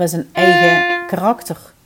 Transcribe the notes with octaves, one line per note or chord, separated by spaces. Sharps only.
F4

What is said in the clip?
is een eigen karakter,